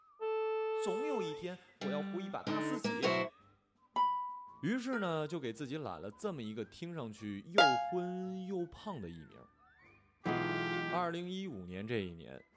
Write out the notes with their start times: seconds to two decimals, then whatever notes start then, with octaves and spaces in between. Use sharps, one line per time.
0.22 A4
1.81 G3
2.47 D3 D4 D#4
2.84 A#3
3.02 D2 B2 F#3 E4 F#4 C5
3.96 B5
4.93 A#4
7.58 F5 G#5
10.26 B1 E3 G#3 D#4 F4 G4 F#5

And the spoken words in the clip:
总有一天，我要胡一把大四喜。于是呢，就给自己揽了这么一个听上去又昏又胖的艺名。二零一五年这一年，